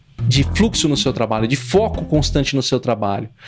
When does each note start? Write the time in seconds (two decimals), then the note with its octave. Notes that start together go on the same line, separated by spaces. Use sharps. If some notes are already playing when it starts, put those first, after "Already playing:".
0.18 A#2
0.36 E1
0.74 D#4
0.95 G#3
1.08 F#3
1.38 B2
1.74 E2
1.94 C4
2.14 F1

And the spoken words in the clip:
de fluxo no seu trabalho, de foco constante no seu trabalho,